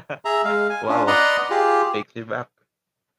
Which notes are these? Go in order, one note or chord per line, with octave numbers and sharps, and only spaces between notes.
G#4 E5 A#5
G#3 F5
G#5
C#4 D4 F4
B4 D5 D#5 F#5 A#5 C6
F4 G4 G#4